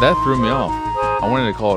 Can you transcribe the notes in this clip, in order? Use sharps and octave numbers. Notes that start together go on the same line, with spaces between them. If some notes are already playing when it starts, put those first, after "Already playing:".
Already playing: C6
D#4
G#4 C5
D#4 A#5
G#4 C5
D4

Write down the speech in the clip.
that threw me off. I wanted to call